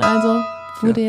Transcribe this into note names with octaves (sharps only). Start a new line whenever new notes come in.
E5 B5 D#6 F6